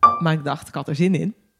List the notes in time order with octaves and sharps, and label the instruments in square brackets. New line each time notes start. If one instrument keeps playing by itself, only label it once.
[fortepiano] D6